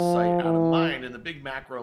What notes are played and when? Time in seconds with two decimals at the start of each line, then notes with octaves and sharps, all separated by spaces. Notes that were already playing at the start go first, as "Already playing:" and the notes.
Already playing: F3
0.43 E3